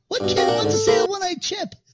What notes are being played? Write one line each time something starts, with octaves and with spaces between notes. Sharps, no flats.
G2 B2
C4 F#4 G4 D#5 F5 G#5
A#2 D4 A#4 F#5
G#2 D3
A4
A#3 E4 A4 A#4 C5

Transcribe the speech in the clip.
What kid wants to see a one-eyed chip?